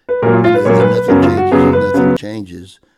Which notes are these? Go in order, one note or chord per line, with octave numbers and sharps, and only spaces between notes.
B4
A#2 F#3 A#3 A#4
F4
F4
B4
A#2 F#3 A#3 C#5
B4
B4
F#2 C#3 F#3 B3 A#4
F4
F#4
F#2 C#3 F#3 B3 G#4
B4
C#3 F#3 B3